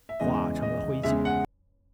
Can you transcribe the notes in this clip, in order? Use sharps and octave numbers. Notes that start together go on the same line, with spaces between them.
E5
E2 C#3 E3 G#3 D#5
D#5
E2 C#3 G#3 E5
F#5